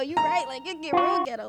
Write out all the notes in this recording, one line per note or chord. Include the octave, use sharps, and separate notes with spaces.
A#5
F4 F#4